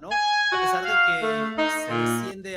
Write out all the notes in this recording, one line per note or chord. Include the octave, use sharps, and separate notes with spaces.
G#5
F#4
F5
A3
D#4
A#2